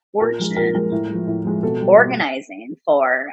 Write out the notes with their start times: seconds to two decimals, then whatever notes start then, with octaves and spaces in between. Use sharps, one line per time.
0.20 A#2 A#4
0.39 F3 G#3
0.56 A#2 A#4
0.74 F3 G#3 A#4
0.92 A2
1.09 G#3
1.14 F3
1.27 A2
1.45 F3 G#3
1.63 B2 A4
1.81 G3
1.98 B2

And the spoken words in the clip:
fortune organizing for.